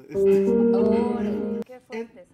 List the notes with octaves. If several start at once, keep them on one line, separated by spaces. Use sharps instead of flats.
G3
A#3
G#3
G#3